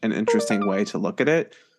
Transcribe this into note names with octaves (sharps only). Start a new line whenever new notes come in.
A#4
D5
F5
D6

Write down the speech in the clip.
an interesting way to look at it.